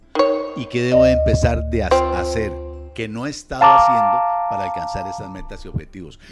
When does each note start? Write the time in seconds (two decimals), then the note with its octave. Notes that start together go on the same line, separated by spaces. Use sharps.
0.15 D#3 C#5
0.92 D2 D5 D#5
1.91 F3 C4
3.61 F5 A5 A#5 D6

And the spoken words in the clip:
¿Y qué debo de empezar de ha- hacer que no he estado haciendo para alcanzar esas metas y objetivos?